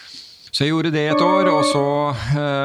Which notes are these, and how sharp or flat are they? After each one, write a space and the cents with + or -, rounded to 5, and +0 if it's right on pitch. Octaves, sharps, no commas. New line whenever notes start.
D4 +15 C#5 +0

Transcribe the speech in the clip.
Så jeg gjorde det et år, og så,